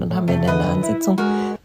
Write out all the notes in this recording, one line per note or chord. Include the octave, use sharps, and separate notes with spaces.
A2
C3 A3
D3 B4 D#5
E4
G#3 F#4 A#4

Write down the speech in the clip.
Dann haben wir in der nahen Sitzung